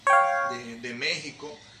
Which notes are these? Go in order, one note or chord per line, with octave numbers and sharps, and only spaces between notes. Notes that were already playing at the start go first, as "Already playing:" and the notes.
C#5 F5 G5